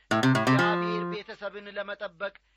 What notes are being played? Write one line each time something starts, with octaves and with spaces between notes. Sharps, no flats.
A2
C3
A2
C3
F3